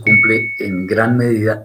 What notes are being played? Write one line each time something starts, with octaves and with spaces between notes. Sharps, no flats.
C#7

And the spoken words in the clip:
cumple en gran medida